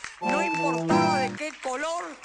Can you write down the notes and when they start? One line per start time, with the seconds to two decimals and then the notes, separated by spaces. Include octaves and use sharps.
0.22 F3 G3 A5
0.54 E3
0.90 G2 A#2 G5 A#5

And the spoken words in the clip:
no importaba de qué color